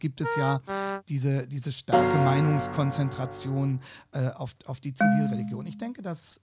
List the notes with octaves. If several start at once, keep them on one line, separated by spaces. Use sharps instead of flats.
A#4
G3
G1 F#3 F5 A#5
G#3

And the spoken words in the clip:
gibt es ja diese, diese starke Meinungskonzentration äh, auf, auf die Zivilreligion. Ich denke, dass.